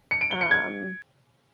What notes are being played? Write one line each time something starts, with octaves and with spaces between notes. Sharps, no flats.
C#7
D7
G7
C#7
G#6